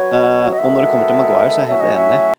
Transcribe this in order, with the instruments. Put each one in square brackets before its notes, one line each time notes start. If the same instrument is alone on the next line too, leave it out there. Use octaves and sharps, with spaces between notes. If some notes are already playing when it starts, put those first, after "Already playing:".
Already playing: [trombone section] F#3 C#4 F#4 B4 [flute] C#5
[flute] D#5
[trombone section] D#3 G#3 B3 F#4 A4 [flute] E5
[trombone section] A2 F#3 A3 C#4 F#4 [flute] E5
[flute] D#5
E5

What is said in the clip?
Uh, og når det kommer til Maguire, så er jeg helt enig